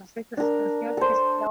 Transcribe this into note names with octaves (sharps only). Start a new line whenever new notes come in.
D4 A#4
A4 C5